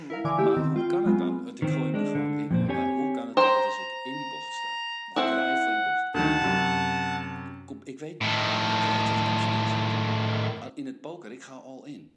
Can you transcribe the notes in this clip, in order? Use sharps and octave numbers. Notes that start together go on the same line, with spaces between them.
E4 A#4 F5
D3 E3 G#5 D6
E4 F#4 G4 E6
D#3 B3 C4
F4 G5
F#3 G#3 B3 C4 F4
D#3 C4
G#3 D4
D3
F2 A#2 C4
C4 G4 C#5 G#5
C5 G5 A#5
C4 E4 F#5
D2 D#3 F#5 A5
F#2 C3
A2 D#3